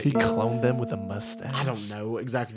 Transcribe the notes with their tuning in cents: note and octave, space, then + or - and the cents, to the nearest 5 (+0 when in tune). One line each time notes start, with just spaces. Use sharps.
A#3 -35 E5 +30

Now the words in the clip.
he you know, cloned them with a mustache. I don't know exactly.